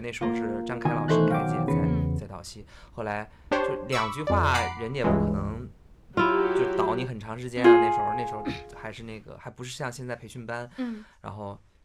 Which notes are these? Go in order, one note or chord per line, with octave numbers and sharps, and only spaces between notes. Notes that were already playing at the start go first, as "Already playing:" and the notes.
A#3 F4
B1 D#3 G#5
E3 A3 D#4 C5 C#6 F#6
F#3 F5 G5 D6
E2 C#3 B4 C#7
D4 G4 C5 C#5
B5 C#6 D6 E6
F2 D5
F#5 A#5 B5 D6 C7 D7
C#2 G2 C#3 E3 G#3
F#3 E4 F4 G4
F4 G#4